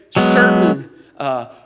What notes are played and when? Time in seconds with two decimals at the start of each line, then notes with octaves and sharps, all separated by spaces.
0.16 F#3 G#3 B3